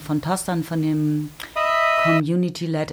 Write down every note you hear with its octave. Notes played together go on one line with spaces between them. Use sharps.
D#5 E5 B5 D#6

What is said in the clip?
von Tostan, von dem Community-led